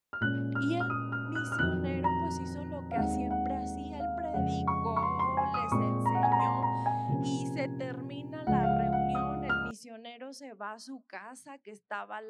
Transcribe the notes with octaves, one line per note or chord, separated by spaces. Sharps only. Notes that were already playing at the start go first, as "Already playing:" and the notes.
F6
A#2 G#3 C#4 F#6
F6
F6
D#6
F6
F#6
F6
F2 D#3 F#3 C4 F#6
A#5
F5
D#2 D#3 G#3 C4 F#5
F#5
F5
F2 C#3 G#3 F#5
C#6
C#6
C6
C6
G#5
D#6
A#2 G#3 C4 C#6
A#5
F#5
G#5
A#5
C6
A#5
G#5
C3 F3 A#3 C#4
C#2 C#3 F3 G#3 F#5
F5
F#5
F#5
D#6
F6